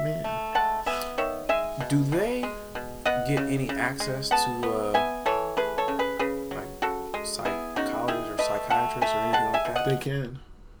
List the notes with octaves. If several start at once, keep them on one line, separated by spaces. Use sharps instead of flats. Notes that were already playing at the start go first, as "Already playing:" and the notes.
Already playing: E5
A3
G#3 F#5 A5
B3 E5 G#5
D#3 C#5 E5
G#3 E5 G#5
B2
B2
G#3
B2
B3 D#5 F#5
C#3
C#3
G#3
B3 F#5 A5
B3
B3 E5 G#5
E3 A4 C#5
A3 G#4 B4
A4 C#5
C#3
G#4 B4
C#3 G#4 B4
F#3
C#3 F#4 A4
G#3
B3 E4 G#4
C#3 D#4 F#4
D#3 E4 G#4
A3 B4 D#5
A3 F#5 A5
A3 E5 G#5
G#3 F#5 A5
E5 G#5
B2
D#5 F#5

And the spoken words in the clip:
man. Do they get any access to uh, like psychologists or psychiatrists or anything like that? They can.